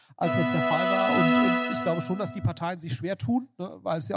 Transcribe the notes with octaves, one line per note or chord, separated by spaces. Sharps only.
B3 E5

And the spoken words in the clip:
als das der Fall war. Und, und ich glaube schon, dass die Parteien sich schwer tun, ne, weil es ja